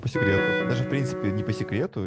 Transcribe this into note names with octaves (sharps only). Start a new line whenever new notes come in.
D#3 B4
F#3
F#3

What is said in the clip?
по секрету. Даже, в принципе, не по секрету,